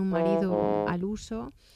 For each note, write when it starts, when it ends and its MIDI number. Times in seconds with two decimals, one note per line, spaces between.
0.12 0.39 52
0.49 0.90 44